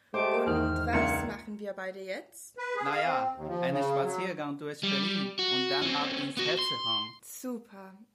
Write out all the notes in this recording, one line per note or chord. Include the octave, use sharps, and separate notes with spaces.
G#3 A3 G4 C5 D6
E2 G#2 D#3 E3 D#4 F6
C#2 D3 A#3 E5 C#7
B4
G#4
F5
C4
D#2
F3
C#3
F#3
G3
F#4
C4 C#4
B3 F#4
C6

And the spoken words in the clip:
Und was machen wir beide jetzt? Naja, einen Spaziergang durch Berlin und dann ab ins Herzehang. Super.